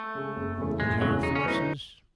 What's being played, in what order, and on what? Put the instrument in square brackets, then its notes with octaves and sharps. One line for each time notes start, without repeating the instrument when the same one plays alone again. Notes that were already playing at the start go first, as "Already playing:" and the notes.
Already playing: [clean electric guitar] A3
[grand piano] C#3 G#3
F#1
E2 C#3 E3 A3
[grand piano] F#1 [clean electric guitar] G#3
[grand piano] E2 C#3 E3 A3 [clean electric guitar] F#3
[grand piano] B2 [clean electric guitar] D#4
[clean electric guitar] C#4
[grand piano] F#3 A3 E4 B4 [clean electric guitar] D#4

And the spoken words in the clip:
in the armed forces.